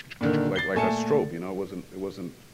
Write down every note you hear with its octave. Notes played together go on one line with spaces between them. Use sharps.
A#2 D3 D#3
A6 C7 G7
A#2 A3 G#5 A5 C#7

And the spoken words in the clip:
like, like a strobe, you know, it wasn't, it wasn't